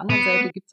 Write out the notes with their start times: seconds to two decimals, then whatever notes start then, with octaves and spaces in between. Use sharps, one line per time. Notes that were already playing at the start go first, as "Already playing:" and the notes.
0.10 B3